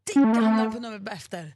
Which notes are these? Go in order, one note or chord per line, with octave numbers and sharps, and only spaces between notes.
C#4
A3
A#3
A3